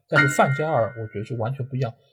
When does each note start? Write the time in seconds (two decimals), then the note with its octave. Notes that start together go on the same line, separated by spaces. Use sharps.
0.16 F6 F#6 A#6 C7